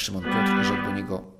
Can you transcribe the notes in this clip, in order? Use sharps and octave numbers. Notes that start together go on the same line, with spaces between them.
G3 B3 B4